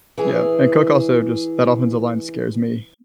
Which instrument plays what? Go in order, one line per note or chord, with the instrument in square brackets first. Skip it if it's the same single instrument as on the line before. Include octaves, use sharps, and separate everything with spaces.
[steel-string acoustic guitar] E3 G#4